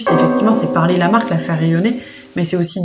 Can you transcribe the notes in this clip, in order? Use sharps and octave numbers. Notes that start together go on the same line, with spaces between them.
B3 C4 D#4 G4 C5 C#5